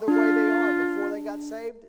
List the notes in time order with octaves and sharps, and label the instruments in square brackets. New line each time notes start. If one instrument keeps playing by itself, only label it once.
[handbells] D4 [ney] F4